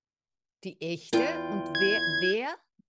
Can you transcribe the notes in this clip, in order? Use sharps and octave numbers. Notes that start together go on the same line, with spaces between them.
E2 F4 G5
G#6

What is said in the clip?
Die echte und wer, wer,